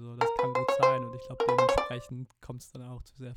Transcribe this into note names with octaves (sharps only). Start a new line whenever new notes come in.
A#4
B4
C5
C#5
C5
A#4
B4
C5
C#5
D5